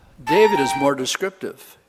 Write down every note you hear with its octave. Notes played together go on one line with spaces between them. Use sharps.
A5
A#5
G5
G5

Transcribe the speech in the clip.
David is more descriptive.